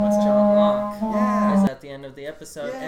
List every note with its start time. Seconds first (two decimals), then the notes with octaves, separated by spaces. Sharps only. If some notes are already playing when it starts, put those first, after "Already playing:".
Already playing: G#3
1.02 A3
1.13 G#3
1.51 G3